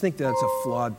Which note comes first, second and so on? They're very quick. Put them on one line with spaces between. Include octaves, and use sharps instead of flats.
A#5 C5 C6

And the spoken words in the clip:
think that's a flawed